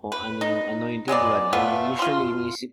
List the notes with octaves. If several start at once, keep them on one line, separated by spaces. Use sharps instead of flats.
B4
D#4
F#3 G#3 B3 D5
A3 B3 F4 B4
F4 C6